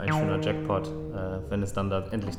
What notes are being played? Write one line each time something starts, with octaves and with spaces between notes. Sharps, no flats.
D#3
C#3
C3
C#3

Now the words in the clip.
ein schöner Jackpot, äh, wenn es dann da endlich